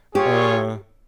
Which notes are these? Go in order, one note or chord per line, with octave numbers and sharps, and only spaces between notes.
F4 G4 G#4 C#5